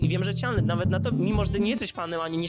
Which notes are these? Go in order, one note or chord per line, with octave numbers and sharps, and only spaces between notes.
B2 E3
A2 C3 G#3 A3
G2 C#3 E3 A3
D3 A#3 C4
A#1 F#2 C3 E3
A3 A#3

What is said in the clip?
I wiem, że cialny, nawet na to, mimo że ty nie jesteś fanem, ani nie